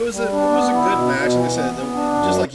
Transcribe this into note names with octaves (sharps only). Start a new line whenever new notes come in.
G3
D4
B3
E4
B2
B2
E3
B3
B3
D4
F#2